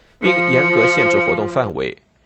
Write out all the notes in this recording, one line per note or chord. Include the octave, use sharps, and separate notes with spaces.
F3 C#7